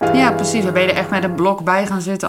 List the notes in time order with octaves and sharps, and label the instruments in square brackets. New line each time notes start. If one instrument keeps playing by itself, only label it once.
[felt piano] G2 E3 G#4 F5